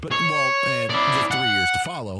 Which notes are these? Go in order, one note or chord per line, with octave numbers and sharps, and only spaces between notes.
C#5
E4 D5
F#5